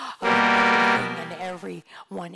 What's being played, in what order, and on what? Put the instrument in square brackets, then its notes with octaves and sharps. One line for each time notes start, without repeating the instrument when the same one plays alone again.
[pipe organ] B2 G3 A#3